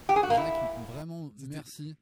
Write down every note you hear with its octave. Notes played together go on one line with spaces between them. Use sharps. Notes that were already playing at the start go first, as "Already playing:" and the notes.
G4
G#4
F#4
A#3
E4